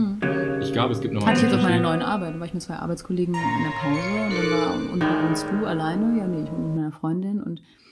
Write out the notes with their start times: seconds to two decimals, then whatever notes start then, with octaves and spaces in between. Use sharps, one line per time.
0.22 D#2 C#3 F#3
1.28 B3 C4
3.34 A#2 F4 C#5 A#5
3.94 C#7
4.30 D#4 A4 A#4 C5 D6 F#6
5.01 A2 D#3 G3 G#3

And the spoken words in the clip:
Mhm. Ich glaube, es gibt nochmal Hatte ich jetzt auf meiner neuen Arbeit, da war ich mit zwei Arbeitskollegen in der Pause und dann war, und wie wohnst du alleine? Ja, nee, ich wohne mit meiner Freundin und